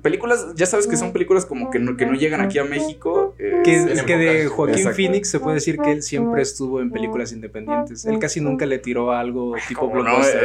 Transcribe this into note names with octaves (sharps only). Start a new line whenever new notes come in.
A#3
C4
A#3
G3
D#4
G4
F4
D4
C4
C4
D4
A#3
A3
D4
A3
C4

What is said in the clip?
Películas, ya sabes que son películas como que no, que no llegan aquí a México. eh, Que, es- que de Joaquín Exacto. Phoenix se puede decir que él siempre estuvo en películas independientes. Él casi nunca le tiró a algo tipo como no, blockbuster.